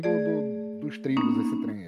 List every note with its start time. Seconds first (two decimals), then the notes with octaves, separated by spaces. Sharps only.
0.03 A3 G#4 D5
1.17 A#3 B3 C#4 D#4